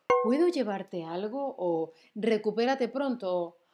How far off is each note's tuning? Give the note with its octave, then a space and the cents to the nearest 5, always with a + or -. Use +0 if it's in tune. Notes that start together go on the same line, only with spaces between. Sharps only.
B4 -5 F#5 +40 C6 +35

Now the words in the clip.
¿puedo llevarte algo? o recupérate pronto